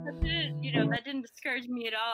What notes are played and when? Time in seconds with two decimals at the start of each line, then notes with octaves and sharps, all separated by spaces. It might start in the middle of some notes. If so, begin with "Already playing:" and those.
Already playing: E3 B3
0.22 D3
0.74 C#3 E3 A3 C#4 E4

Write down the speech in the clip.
that didn't, you know, that didn't discourage me at all.